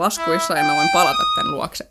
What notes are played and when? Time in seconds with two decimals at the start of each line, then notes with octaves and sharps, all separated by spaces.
0.17 E4
0.57 G5
1.12 D#6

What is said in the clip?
laskuissa ja mä voin palata tän luokse